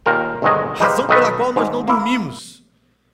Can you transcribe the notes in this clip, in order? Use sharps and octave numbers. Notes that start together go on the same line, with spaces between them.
D#2 A#2 A#4 G5
G1 D2 D#3 F#3 G#3 D#5
G#3 D#4 G4 B4 C5 F5
B1 D#3 D#4 A4 B4
G#1 G#2
A#3 E4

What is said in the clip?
Razão pela qual nós não dormimos.